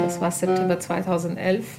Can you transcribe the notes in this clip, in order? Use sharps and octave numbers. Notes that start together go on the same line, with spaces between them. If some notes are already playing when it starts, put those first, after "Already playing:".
Already playing: F3
F#3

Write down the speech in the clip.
Das war September 2011.